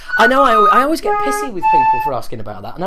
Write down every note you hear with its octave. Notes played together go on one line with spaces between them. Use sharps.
F#6
D#6
G#4
A5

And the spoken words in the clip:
I know I, I always get pissy with people for asking about that, and I